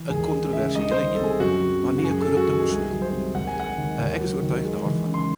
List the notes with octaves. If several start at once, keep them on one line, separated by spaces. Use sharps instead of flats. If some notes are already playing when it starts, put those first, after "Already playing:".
Already playing: E3
D#2 G#4
G#3 G#4
C#3 E5
C2 D#5
D#3 C5
A4
C3 G#4
F#2 F#4
F#3
C#3
F#4
F#2 G#4
F#3 A4
G#4
F#4
D#3
G#4
C2 G#4
F#3
C5
C3
D#2 F#5
G#5
G#3 F#5
D#3
D#2
F#3
D#3
G#3
E3
C#3
C6